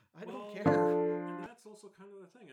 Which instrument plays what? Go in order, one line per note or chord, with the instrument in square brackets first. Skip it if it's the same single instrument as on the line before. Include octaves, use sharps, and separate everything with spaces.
[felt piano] F3 D4 F4 [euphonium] A4